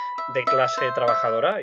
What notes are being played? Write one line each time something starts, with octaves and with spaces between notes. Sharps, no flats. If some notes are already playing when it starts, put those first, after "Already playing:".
Already playing: B5
E5
E5
C5
E5